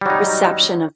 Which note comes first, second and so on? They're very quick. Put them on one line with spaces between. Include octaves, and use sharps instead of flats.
G3 F#3 D#4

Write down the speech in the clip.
reception of